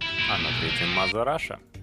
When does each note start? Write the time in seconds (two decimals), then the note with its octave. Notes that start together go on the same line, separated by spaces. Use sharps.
0.02 E4
0.19 A#2
0.35 A#2
0.47 B1
0.68 A#3
0.81 F3
0.95 A#4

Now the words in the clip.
А на третьем Мазараша.